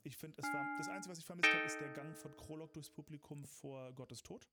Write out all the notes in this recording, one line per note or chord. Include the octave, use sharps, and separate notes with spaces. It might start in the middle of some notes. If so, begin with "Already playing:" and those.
D4 G#5 F6 C7
D#4 A4 G5